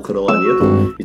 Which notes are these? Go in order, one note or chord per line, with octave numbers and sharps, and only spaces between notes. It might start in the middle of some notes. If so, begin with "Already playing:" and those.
G#3 E6
F#4
G#1 G2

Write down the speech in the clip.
крыла нету, и